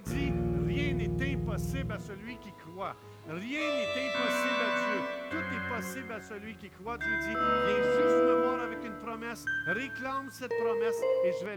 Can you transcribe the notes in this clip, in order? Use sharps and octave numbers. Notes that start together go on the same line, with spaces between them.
A#1 D#2 A#2
D5 E5
B3 C4 C#6
F#2 C5
E4 G6 C7
D2 B3 D#4 E6
A#3 E4
G6
A#4
C5